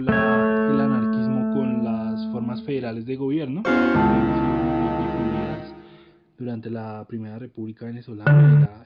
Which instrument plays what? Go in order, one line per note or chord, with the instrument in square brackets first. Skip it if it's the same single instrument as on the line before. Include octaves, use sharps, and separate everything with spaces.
[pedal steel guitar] A3 C#5
[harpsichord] E2 F5 C#6 [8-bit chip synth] C#4 F#4 C5 [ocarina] E4
[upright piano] C#2 A5 [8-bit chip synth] D#3
[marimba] D3